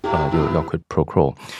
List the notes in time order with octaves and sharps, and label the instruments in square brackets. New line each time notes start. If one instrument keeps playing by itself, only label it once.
[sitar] A2 A3 [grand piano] G4
[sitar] B2 B3 [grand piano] E4